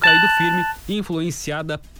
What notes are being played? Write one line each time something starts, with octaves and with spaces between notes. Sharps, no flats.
A5 F#6